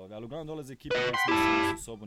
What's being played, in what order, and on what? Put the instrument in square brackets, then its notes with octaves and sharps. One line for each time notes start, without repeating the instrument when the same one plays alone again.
[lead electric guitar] B4 D#5
[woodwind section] F#5 G5 B5 [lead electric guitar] C6
[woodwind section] E4 [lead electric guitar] G4 A5